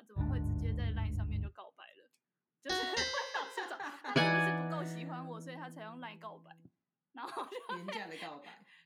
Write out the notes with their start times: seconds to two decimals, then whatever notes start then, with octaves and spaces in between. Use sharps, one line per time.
0.16 G1 D2 G#2 D4
2.70 F#4
2.97 C5 B5
4.16 E3 D#4 D5 F#5 G#5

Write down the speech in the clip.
怎么会直接在 LINE 上面就告白了？就是 会有这种，他是不是不够喜欢我，所以他才用 LINE 告白？然后廉价的告白，